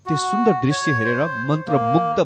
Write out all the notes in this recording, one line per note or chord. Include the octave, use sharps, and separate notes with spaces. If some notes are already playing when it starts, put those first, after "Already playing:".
F#4
C#5
C5
A#3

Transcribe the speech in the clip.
त्यस सुन्दर दृश्य हेरेर मन्त्रमुग्ध